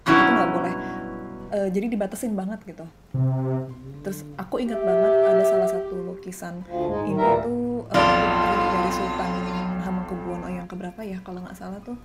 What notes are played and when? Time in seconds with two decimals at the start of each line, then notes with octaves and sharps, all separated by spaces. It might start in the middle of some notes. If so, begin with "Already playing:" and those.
0.06 G2 B2 F#3 C#4 E4
3.14 C3
4.70 G4 E5
6.66 D2 F3
6.87 G#2 G#3
7.05 D#3
7.17 D2 A#2 E3 G3 A#4 E5
7.94 B1 F2 F4 D5